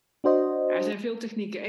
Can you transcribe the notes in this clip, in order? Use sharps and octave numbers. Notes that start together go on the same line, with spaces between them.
D4 F#4 C5 D#5